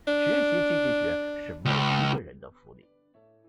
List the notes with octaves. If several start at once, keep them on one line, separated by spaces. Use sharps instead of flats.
D4
C#2